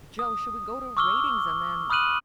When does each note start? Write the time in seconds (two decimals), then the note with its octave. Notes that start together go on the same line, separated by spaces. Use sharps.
0.19 D#6
0.97 C#6 D6 E6 F6 G7
1.90 B5 D#6 F6 F#6 D#7 F#7